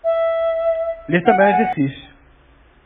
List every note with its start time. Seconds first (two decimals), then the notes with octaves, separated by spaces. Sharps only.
0.04 E5
1.25 F#5
1.39 G#5
1.52 F#5